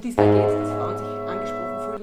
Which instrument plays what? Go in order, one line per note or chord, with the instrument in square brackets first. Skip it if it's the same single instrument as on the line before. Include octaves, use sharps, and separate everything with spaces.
[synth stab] G#2 [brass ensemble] B3 G#4 C#5 E5